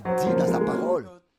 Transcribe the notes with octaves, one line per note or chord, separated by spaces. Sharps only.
F#3 C5
F3 A#3
G#3 F4
G#3
F#3 A#3